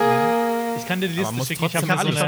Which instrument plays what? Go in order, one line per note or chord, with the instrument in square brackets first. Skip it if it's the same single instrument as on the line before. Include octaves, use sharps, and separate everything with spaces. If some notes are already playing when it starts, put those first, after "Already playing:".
Already playing: [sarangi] A#3 [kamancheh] G#4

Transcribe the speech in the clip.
Ich kann dir die Liste schicken. Ich